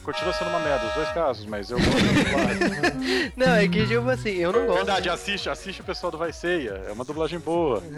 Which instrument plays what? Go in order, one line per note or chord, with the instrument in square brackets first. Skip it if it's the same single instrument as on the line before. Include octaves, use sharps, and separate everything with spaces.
[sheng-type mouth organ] D#5 G#5 A#5 D6 E6
[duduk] G3
D3
C4
[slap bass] F3
B2
[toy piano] F#4 A#4 C#5 E5 D6